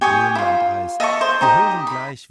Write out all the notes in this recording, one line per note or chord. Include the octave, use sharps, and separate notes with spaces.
G4 G#5 C#6 D#6
E4 F4
D#5 E5 A5 C#6
C5
D#4 G4 D#5
B5